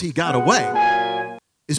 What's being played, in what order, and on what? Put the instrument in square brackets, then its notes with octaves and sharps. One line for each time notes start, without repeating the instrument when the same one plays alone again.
[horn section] B2 G#3 B3 F#5
A#2 F#3 A#3 G#5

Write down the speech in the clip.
he got away is